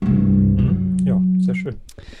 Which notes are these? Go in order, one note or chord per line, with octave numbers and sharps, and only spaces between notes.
C2 G2
F#3